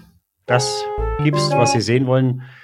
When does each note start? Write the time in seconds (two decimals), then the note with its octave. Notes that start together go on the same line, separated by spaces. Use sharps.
0.48 G#4 C5 G5 A#5
0.98 A1 A4
1.19 D3
1.33 G3 F4 F#4 D5 C6
1.50 C#4 G4 D5 G#5